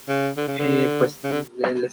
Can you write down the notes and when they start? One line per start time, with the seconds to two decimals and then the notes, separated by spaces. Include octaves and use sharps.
0.09 C#3
0.37 D3
0.48 C#3
0.59 D3
1.24 C#3
1.31 D3